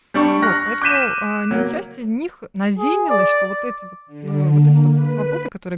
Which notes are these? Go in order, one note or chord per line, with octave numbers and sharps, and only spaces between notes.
G3 D4 C#6
C#6 F6 F#6 A#6
D6 F#6 G6 B6 D#7 E7
F#3 A#3
G#4
D5
D3
A#3
B4